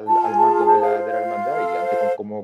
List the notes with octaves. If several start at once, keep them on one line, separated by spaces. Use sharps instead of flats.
F4 A5
G#5
G#4 A5
G#5
C5 A5
F5
F4
F5
F4
A4
C5